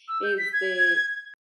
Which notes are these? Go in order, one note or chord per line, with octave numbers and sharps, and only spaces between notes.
E6
G6
B6
G#6